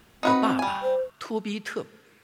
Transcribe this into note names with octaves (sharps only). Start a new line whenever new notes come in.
C4 D#4 F#4 B4
G3 G#5
C5